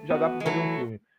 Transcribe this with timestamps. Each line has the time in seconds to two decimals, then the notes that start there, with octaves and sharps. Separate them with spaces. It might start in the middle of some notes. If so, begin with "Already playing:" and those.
Already playing: A3
0.10 B3 F#4
0.40 G#3
0.46 E3 F#3 A3